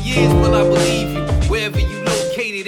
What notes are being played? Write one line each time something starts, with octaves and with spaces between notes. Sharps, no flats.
D3 F3 D#5
E5 F5
C5